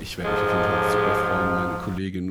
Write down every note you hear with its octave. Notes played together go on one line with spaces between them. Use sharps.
G#2 F3 G#3 G4 A4